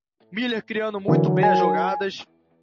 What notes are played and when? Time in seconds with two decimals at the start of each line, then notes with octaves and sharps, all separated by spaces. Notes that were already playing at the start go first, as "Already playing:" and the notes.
1.08 D3 E3 F#3 A#4
1.43 G#5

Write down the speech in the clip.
Miller criando muito bem as jogadas.